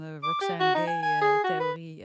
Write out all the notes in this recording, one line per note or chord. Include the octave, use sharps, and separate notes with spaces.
D6
G4
F#4
D#4
G#5
G#5
G#4
F#4
B4